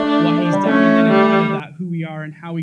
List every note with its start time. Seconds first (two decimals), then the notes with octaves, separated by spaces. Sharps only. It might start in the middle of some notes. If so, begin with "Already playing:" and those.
Already playing: A3 D4
0.38 F3
0.52 G3
0.66 A3 C#4
1.08 G3